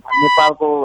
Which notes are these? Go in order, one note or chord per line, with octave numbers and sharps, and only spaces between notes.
B5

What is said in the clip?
नेपालको